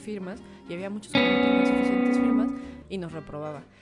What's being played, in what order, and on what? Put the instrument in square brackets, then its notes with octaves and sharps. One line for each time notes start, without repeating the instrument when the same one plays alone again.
[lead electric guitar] B3 C#4